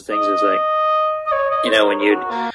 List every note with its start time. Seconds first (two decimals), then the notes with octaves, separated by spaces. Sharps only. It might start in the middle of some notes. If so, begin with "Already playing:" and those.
0.12 D#5
1.26 D#5
1.32 C#5
1.51 D#5
1.67 C5
1.71 C#5
1.81 A#4
1.91 C#5
2.01 A#4
2.11 F#4
2.31 A#3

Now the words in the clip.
of things. Is like you know when you'd